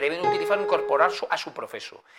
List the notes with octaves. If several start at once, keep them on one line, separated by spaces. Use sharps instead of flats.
G#4